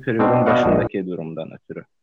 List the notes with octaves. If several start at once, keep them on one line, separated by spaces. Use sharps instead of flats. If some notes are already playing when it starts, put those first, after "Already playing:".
B2 C4 D4
B2 D5 D#5 F5 F#5
A#1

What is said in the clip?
periyodun başındaki durumdan ötürü.